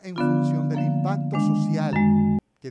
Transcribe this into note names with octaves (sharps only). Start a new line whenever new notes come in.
D3 F3 B3 D4 F4
D3 F3 A#3
D#3 G#3 D4
F#2 D#3 G#3